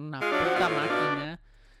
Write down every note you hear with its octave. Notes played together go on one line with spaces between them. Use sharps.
G#3 F4
F#3 D4
F3 F#4
B2 F4
A2 F4
A2
B2 D4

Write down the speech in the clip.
una puta máquina.